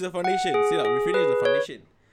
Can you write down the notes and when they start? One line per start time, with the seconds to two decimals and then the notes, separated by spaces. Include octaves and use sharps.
0.24 F#5
0.54 G#4
0.85 G#4
1.14 B4
1.45 C#5